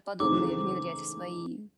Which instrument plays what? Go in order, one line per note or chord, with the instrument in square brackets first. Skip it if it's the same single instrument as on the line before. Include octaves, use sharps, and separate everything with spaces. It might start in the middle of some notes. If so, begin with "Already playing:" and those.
[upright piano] C#3 E3 A3 C4 D#4 [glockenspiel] D6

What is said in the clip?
подобное внедрять в свои